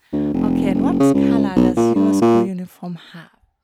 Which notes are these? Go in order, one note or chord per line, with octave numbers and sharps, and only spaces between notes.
D2
F1
F#1
C#3
C#2
B1
A#2
G2
A#2